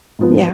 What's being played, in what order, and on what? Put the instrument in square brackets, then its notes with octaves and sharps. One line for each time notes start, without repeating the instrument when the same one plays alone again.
[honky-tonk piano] G#2 F3 B3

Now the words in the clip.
Yeah.